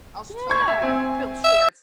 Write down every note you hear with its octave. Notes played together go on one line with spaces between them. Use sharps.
C#6 G#6
E5
C4 G#5
E5